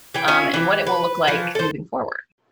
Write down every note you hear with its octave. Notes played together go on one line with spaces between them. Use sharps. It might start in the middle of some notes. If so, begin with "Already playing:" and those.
E3 G5
C#4 F4 E5 G#5
E3 G4
B4
E3 F3
A4 C5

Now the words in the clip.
um, and what it will look like moving forward?